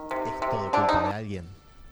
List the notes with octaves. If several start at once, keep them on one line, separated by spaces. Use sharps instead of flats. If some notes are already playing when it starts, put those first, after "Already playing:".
Already playing: D#3
C3
C3
D3 D4
D#4